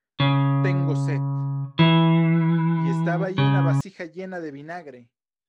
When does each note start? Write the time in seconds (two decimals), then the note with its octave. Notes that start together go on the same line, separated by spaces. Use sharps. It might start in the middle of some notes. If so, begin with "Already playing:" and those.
0.20 C#3
1.79 E3
3.38 C#3